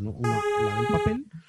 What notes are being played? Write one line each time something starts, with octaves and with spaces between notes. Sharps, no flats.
G#4